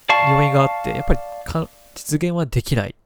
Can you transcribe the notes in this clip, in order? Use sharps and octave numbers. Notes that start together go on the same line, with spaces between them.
D5 F5 A5 C#6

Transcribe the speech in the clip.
要因があって、やっぱり実現はできない。